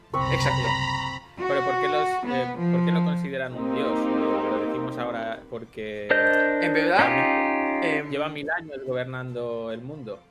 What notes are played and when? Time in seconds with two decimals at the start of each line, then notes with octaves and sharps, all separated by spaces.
0.14 F#1 C2 C4 B4 A#5 B5 C#6
1.41 F#4
2.26 B3
2.58 F3
3.53 A#3 C4 D#4 G4
6.10 D4 A#4 C5 D#5 G6
6.99 C#4 D#4 F4 G4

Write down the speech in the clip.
Exacto. Sí. Pero ¿por qué, los, eh, ¿por qué lo consideran un dios? Digo, lo decimos ahora porque En verdad, em, lleva mil años gobernando el mundo.